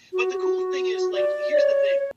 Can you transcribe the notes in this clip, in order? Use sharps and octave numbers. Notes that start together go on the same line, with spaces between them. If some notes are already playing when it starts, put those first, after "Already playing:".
F#4
G4
F#4
D5
C#5